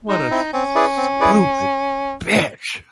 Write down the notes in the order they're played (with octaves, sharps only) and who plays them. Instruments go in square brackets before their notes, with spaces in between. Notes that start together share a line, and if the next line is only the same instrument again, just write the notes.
[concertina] G#3 [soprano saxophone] D#4
[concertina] C4 E4
[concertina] C4 [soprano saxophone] C#4
[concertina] E4 G#4 B4 D5
C4
E4 G#4 B4 D5